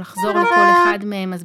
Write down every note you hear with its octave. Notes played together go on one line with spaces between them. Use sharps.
A#5
G4
F4
A#4
F4